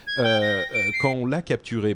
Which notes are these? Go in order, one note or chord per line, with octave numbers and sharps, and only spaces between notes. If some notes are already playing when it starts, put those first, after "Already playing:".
G#6
G5
A#6
D7
C7